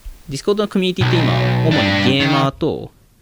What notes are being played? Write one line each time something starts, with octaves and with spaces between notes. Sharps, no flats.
B1
G2 D4
D#3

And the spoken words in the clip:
ディスコードのコミュニティって今主にゲーマーと